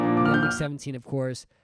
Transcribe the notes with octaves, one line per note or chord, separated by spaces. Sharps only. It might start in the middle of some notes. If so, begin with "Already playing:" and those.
Already playing: A#2 F3 A#3 D4
D6
F6
G6
F6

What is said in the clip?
and then Week 17, of course,